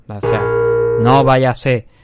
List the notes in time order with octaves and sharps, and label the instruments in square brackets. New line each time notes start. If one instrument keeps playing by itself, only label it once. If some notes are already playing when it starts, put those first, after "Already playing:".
[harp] A#1 G#4 B4 F6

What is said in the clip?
O sea, no vaya a ser